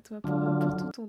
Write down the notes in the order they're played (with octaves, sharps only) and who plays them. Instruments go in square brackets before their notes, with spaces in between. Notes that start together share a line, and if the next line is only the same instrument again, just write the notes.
[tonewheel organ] D3 F#3 D4 F4